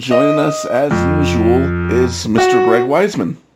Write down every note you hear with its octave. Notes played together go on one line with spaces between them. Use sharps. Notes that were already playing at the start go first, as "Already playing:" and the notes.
D#5
F2
F#4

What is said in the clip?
joining us, as usual, is Mr. Greg Weisman,